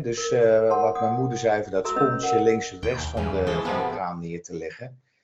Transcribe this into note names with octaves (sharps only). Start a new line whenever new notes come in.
A#4
A#4 F#5 A5 C6
F#5 D#6
F#4 A4 E5 A#5 E6
C#4 B4 C#5 D#5 E6
A#4 F#5
D#2 G5
E2 C#3 E3
E2
E3 G#3 A4
A2 C3 F3 B3